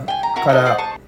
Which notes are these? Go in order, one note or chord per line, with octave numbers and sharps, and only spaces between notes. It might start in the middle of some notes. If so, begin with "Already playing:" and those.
G5 G#5
A#5
E4 F#4 A#4 A#5
D#4 A4
C5 D5 D#5 F#5
A5 C#6 D#6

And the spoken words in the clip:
から